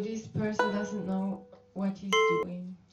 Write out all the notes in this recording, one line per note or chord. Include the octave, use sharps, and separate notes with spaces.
B4
A4 C6 C7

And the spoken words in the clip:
this person doesn't know what he's doing.